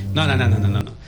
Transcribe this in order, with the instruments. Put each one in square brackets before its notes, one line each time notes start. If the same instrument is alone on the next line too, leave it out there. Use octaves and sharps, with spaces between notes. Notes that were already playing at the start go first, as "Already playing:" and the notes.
Already playing: [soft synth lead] G2
[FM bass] F#2
A#2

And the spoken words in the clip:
No, no, no, no, no, no.